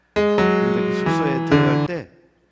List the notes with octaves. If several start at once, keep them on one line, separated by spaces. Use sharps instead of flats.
G#3
F#3
E3
D3